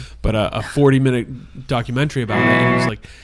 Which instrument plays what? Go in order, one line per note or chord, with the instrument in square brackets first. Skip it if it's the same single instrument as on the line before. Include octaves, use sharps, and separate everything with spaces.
[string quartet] B2 E3 F#3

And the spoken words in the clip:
But a, a 40 minute documentary about it, and it was like,